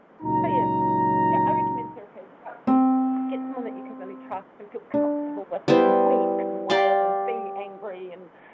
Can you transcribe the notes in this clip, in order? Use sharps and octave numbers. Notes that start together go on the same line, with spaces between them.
C#2 A#2 F#3 D#4 A#5
C4
D4
G3 B3 E4 C5
G4 D5 F5 C6